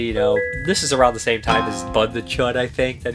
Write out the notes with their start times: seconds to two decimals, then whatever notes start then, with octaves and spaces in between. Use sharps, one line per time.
0.16 B4
0.36 G#6 B6
1.48 F3 C4 G#5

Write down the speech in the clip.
You know, this is around the same time as Bud the Chud, I think, that